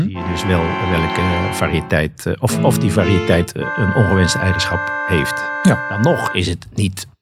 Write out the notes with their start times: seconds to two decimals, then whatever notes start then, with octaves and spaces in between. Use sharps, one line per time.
0.16 F#2 A3 E4 C5 G5 C6
2.46 A2 E3 G#4
3.00 F4 A4
3.60 D4 C5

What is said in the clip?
zie je dus wel welke variëteit, uh, of, of die variëteit een ongewenste eigenschap heeft. Ja. Dan nog is het niet